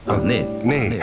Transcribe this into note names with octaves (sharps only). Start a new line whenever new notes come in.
A2 G3 D4